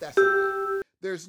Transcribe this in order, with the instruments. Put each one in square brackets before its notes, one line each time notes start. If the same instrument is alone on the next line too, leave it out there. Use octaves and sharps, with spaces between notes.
[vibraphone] G4 E6